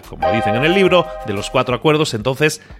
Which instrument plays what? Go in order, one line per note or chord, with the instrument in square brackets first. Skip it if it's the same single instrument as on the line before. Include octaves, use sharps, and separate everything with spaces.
[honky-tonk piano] C5 D#5 G5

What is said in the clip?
Como dicen en el libro de los cuatro acuerdos, entonces